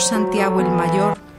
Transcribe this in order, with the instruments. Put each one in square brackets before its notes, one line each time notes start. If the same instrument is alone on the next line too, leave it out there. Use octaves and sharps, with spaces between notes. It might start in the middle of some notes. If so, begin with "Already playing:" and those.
Already playing: [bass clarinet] F#3 [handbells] C5
[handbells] F#4
A4
[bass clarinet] E3 [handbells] B3
[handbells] B3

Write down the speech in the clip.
Santiago el Mayor,